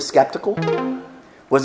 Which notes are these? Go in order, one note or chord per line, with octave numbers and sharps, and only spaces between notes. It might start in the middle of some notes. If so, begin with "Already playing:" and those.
E3
G#4
A#4
F4
C4